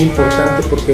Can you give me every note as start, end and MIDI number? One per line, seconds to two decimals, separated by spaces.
0.17 0.58 61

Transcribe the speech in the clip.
importante porque